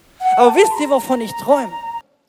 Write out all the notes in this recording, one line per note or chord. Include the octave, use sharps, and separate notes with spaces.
F#5
A5
C6
A#5
A#5